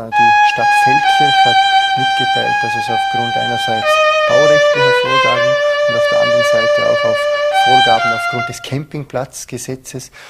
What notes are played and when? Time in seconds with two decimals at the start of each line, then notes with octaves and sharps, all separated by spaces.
0.13 G#5
0.60 G#5
1.06 G5
1.99 G5
2.45 G#5
2.90 G5
3.84 D#5
4.29 D5
4.76 B4
5.07 C5
5.37 D5
7.54 G5
7.99 F5